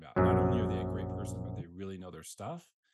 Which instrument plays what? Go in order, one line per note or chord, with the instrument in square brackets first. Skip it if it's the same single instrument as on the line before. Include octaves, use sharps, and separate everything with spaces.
[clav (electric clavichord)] A#1 F#2 F#3